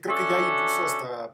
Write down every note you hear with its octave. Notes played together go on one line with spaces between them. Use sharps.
C#4 D4 F#4 A4 E5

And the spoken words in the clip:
Creo que ya hay incluso hasta